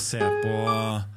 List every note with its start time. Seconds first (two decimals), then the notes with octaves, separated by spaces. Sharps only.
0.20 G#4
0.67 D6